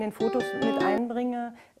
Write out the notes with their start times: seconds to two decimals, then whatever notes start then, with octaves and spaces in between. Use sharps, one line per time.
0.20 G4
0.40 D5
0.62 C#4
0.80 F#4